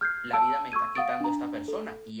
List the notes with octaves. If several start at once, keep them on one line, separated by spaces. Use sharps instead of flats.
F6 G6 G#6 C7
A5 E6 D7
C#6 E6 G#6 D#7
F5 F#5 D#6 A6 D7
D4 A#5
A4